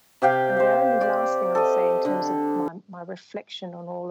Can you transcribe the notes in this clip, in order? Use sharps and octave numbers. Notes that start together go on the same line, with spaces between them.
C3 G4 F5 G5
C5 F5
D5
A4 D#5
D3